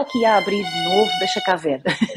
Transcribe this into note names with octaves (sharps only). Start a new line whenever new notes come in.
C6
F#5